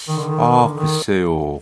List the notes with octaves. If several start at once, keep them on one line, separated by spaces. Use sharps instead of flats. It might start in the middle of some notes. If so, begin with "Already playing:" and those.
D#3
D3
D#3
D3
D#3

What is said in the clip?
아, 글쎄요.